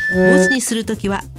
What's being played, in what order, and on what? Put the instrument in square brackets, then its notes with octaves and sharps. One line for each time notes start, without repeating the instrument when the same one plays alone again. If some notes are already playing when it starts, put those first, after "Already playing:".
Already playing: [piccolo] A6
[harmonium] F#3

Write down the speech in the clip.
文字にするときは